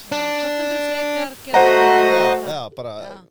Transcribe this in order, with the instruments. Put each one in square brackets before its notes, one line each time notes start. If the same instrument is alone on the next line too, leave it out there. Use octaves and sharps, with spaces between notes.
[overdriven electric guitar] D4
[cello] A3 F#4 [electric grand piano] C5 F#5 A#5 [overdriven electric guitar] D#5